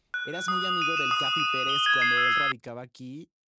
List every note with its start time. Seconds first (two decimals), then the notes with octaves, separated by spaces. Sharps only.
0.14 F#6
0.48 D#6
0.65 F7
0.82 D#7
0.97 E7
1.11 D#6
1.40 D#7
1.69 G7
1.86 G#6
2.02 C7
2.17 E6